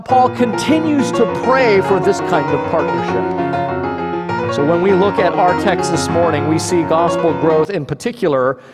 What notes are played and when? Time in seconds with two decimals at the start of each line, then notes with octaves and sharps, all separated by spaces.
0.09 A#2 B4
0.24 A#2
0.38 F3 B4
0.53 F3 A#4
0.68 A#2 B4
0.84 A#2
0.98 F3 B4
1.13 F3 C#5
1.28 F#2 B4
1.43 F3 A#4
1.58 C#3 A#4
1.74 F#2
1.84 G#4
1.88 F#2 F#4
2.03 F#2 F4
2.19 D#3 F#4
2.33 D#3 A#4
2.48 F#2 B4
2.64 F#2
2.78 F3 B4
2.88 A#4
2.93 F3 G#4
3.08 F#2 F#4
3.23 F3
3.38 C#3 F4
3.53 F#2 F4
3.68 F2 F#4
3.83 F2 G#4
3.98 F3 G#4
4.13 F3
4.29 A#2 A#4
4.38 B4
4.43 A#2
4.49 C#5
4.58 F3 A#4
4.74 F3
4.88 F#2 A#4
5.03 F#2
5.18 D#3 C#5
5.34 D#3 A#4
5.48 F2 A#4
5.58 D#4
5.63 F3 F#4
5.78 C#3 G#4
5.93 F2
6.08 G#2
6.22 G#2
6.37 F3
6.53 F3
6.68 F#2
6.82 F#2
6.97 F3 B4
7.08 C#5
7.12 F3
7.18 B4
7.27 F#2
7.43 F3
7.50 D#4